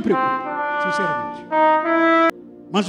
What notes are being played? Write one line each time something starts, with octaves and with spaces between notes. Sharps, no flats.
C4
D4
D#4
E4